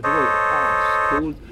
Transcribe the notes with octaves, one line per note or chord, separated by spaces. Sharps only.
A4 C5 C#5 D#5